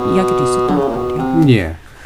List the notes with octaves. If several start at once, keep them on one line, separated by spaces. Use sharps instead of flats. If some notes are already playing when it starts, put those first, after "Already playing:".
Already playing: B2
D3
C#3
A#2
B2
C3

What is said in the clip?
이야기도 있었던 것 같아요. 예.